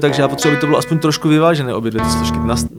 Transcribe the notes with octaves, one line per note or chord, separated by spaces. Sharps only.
C#2
B3 B4
D#2 A#2 A3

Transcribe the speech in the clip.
tak, že já potřebuji, aby to bylo aspoň trošku vyvážené, obě dvě ty složky. Nas-